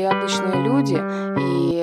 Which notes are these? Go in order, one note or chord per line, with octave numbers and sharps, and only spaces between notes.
G3 B4
A#4
C#3 B4
G3
C#3 B4